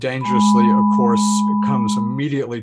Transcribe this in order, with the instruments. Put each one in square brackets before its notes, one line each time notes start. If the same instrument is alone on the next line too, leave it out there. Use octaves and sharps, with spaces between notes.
[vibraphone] G#3 B5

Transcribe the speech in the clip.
dangerously, of course, comes immediately